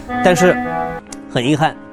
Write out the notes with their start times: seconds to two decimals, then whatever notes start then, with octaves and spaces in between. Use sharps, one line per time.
0.07 B3
0.35 B3
0.63 E3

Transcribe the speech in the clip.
但是，很遗憾。